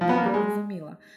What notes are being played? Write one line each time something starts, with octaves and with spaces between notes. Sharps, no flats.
F3
B3
A#3
G3
G#3